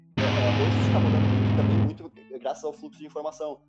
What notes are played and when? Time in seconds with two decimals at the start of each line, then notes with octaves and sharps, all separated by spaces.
0.18 E2 G#2